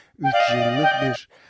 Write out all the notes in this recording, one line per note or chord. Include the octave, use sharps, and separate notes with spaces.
G5
D5 F5
D#5
D5
D#5
D5
D#5
D5
D#5 G5
D5
D#5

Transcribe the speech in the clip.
3 yıllık bir